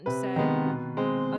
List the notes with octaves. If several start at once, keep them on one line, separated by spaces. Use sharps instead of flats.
C3 B4
D#3 G#3 B3
B2
G#3 C4